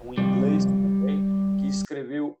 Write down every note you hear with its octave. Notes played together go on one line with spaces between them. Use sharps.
F2 C3 G3